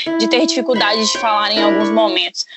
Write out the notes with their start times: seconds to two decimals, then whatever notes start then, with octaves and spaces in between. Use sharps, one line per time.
0.06 E4
0.74 C5 B5 C#6
1.15 C#5 G5
1.56 D4 E4 A#4 B5
1.80 C#6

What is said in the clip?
de ter dificuldade de falar em alguns momentos.